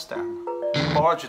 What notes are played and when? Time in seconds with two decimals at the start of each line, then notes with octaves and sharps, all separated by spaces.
0.16 F4
0.47 G#4 B4 A#5
0.62 D5
0.76 E2 D3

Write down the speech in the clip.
externa. Não pode